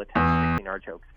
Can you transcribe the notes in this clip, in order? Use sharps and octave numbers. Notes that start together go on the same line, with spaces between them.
E2